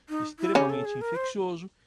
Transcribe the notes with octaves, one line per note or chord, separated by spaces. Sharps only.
D#4
E4
C#3 C#4 G4
A4
G#4
A#4
C5